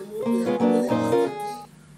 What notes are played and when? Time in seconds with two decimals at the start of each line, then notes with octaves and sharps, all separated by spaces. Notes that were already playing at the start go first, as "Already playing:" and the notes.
0.22 A#3 C5
0.45 G#3 B3 F4 C#5
0.60 F#3 A#3 B3 D4
0.89 F#2 A#2 D#4 C5
1.12 C#4 F4 A#4
1.26 G#4